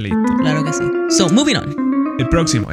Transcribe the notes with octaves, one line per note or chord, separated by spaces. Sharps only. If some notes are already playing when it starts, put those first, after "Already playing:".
A3
B3
C4
C#4
F4
F4
F4
E4
D4
C4
C#4
D#4
E4
D#4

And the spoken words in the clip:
listo. Claro que sí. So, moving on. El próximo,